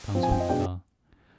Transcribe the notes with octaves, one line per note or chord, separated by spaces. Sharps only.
F3 C4
G#5
G5
D#5
B2 G#3 D4 G5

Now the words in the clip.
방송입니다.